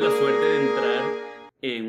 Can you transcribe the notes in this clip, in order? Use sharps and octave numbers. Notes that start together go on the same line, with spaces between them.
A#3 D4 G#4